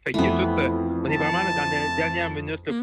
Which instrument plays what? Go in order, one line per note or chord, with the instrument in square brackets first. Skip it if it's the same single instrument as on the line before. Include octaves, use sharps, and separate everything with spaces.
[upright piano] F2 A3 [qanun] E3 B3
[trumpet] A5